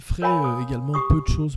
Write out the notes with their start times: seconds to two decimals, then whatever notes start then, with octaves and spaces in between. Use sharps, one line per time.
0.22 A#4 C#5 F5 G#5 B5
0.44 D#6
0.94 G4 C#6 D#6